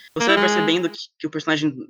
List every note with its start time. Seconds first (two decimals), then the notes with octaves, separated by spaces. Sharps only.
0.21 A#3
0.29 E4
0.37 G#3